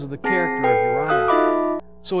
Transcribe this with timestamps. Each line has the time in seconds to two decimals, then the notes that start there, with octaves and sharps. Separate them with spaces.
0.24 C4 G#4 A5 A#6 C7
0.63 A4 B4 G5 C7
1.08 F#4 A4 F5 D#6 E6 F#6
1.28 D#4 F4 D#5 E5 B5 D6